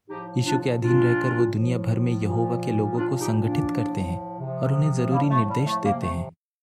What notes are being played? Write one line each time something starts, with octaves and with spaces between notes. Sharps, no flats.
A2 F3 D#4 G4
D4 F4
A#2 F3 D4 F4
A2 F3
A#2 F3
A#2 F3 D4 F4
D#4 G4
A#3 D4
A2 F3
C3 F3
A2 F3 G3 A#3
A3
G3
A3
C3 F3 G3 A#3
A3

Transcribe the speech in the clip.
यीशु के अधीन रहकर वो दुनिया भर में यहोवा के लोगों को संगठित करते हैं। और उन्हें ज़रूरी निर्देश देते हैं।